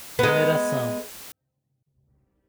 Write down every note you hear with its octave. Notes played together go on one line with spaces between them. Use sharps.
G#3 B3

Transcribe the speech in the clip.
Primeira ação.